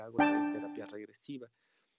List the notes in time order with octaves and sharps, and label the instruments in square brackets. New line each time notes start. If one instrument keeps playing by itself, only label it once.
[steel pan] D4 G5 A5